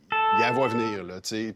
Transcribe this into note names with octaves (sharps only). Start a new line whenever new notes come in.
A4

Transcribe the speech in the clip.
il y a à venir, là, tu.